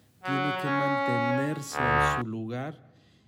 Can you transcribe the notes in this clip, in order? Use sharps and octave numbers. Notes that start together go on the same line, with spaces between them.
F#3
C#4
D2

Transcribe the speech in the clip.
tiene que mantenerse en su lugar,